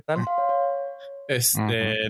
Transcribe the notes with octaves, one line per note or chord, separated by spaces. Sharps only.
C6
F5
C#5
C#5